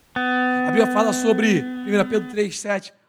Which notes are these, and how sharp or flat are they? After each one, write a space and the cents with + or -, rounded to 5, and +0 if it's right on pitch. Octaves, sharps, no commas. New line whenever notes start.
B3 +30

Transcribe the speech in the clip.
A Bíblia fala sobre 1 Pedro 3,7,